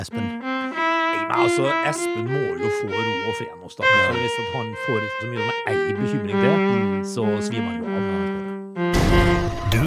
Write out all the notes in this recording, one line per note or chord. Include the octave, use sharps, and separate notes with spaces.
A#3
C4
E4
F4
E4
F4
G4
G#4
A#4
C5
A#4
C5
A#4
G4
G#3
G3
G#3
A#3
G3
F3
F3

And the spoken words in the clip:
Espen. Nei, men altså, Espen må jo få ro og fred nå, stakkar. For hvis at han får så mye som ei bekymring til, så svimer han jo av. Ja, jeg tror det. Du